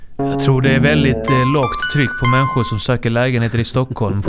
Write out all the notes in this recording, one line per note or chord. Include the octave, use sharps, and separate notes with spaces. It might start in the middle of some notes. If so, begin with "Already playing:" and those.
C#3
D#2
C6
D6
F#6
C6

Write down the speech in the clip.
Jag tror det är väldigt eh, lågt tryck på människor som söker lägenheter i Stockholm